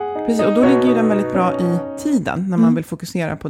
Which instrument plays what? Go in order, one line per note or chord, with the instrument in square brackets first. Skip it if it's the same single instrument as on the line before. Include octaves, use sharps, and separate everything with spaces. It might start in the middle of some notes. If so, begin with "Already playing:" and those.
Already playing: [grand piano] G#4 F#5
D#4
D#4
[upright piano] B2 B3 F#4 C#5 [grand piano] D#4
[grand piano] D#4
D#4
C#4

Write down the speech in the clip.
precis, och då ligger ju den väldigt bra i tiden, när man vill fokusera på